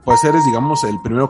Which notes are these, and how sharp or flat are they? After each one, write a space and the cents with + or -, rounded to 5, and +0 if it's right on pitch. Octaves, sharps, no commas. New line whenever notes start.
A#5 +0